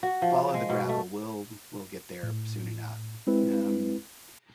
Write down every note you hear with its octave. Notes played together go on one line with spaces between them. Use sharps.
F#4
F3
G#3
B2
A3
A2
G#3 C4 E4 B4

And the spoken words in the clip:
follow the gravel. We'll we'll get there soon enough. Um,